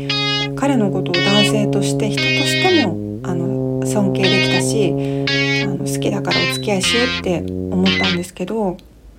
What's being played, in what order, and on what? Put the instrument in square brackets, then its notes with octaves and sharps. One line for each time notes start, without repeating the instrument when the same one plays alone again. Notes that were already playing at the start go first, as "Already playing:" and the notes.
Already playing: [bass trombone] C#3
[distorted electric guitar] G#4
[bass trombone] C#3
[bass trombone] C#3 [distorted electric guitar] F#4
[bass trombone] C3 [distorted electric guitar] D#4
[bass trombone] G#2
C3
[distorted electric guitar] D#4
[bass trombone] C#3
[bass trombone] C#3 [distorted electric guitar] C#4
[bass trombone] C#3
[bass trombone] C3 [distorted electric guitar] C4
[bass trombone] F2 [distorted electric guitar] F3
[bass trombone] F#2
[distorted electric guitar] D#3
F3